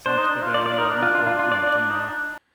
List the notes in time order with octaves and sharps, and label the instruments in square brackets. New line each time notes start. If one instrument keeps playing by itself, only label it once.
[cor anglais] D4 [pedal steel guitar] C5
[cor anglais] D#4
D4
F4
[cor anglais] F4 [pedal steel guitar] D5
[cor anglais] F4 [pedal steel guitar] D5
[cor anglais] D#4 [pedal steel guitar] A#4
[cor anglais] D4
[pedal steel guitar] F4
F4
F4
F4
D5
D5
[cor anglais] D#4
D4